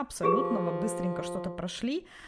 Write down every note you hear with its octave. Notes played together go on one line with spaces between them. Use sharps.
F3 G4 G#4 B4